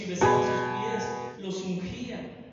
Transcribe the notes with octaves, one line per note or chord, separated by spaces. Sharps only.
B2 G#4 B5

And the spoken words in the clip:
y besaba sus pies, los ungía